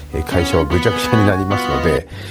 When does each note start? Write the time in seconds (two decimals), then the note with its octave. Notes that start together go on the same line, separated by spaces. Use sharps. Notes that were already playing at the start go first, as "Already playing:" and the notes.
0.12 B3
0.32 B3 C#4
0.51 F4
0.71 B3 B4
0.92 G#5
1.11 F#4
1.31 F#4
1.50 B3 F4
1.70 D#5